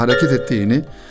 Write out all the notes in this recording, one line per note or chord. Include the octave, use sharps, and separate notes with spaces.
G#4 B4 C#5 F6 A6 A#6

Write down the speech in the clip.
hareket ettiğini